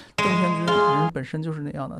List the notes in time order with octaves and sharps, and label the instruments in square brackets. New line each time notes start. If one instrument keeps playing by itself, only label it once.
[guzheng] G#3
[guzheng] F4 [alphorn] G#4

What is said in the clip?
邓天君人本身就是那样的。